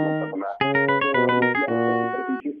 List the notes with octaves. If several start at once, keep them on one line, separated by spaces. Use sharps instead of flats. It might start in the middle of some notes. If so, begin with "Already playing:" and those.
Already playing: D#3 A#4
C#3 G#4
A#4
B4
C#5
B2 B4
B4
A#4
G#4
A#2 F#4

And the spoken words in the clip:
no pasa nada, pero limpiar estas superficies